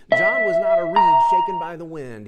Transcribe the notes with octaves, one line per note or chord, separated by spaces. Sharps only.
E5
A#5